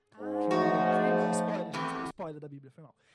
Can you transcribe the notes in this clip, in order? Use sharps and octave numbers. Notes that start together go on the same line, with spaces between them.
G#2
C#3 F3 A3 F#4
E2 E3 A3 B3 C4 G4